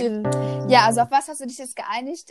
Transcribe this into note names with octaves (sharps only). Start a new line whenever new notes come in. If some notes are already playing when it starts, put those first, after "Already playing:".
C3 D4